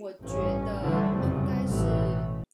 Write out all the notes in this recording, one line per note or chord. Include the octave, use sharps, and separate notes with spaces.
A1 G2 C#4
D3 E3 G3 A3
F#1 F2 C3 G3
A1 B2 E3 A3